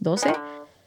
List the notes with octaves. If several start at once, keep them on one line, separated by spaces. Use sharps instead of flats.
B3
G#3
D#3
D3